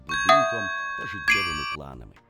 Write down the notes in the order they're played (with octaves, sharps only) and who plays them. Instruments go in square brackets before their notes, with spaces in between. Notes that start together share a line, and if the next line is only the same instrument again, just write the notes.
[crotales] C#6 G6 G#6
[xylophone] E5 F#5 D#6
[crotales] D6 D7 F#7 [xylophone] G#6 C7 D#7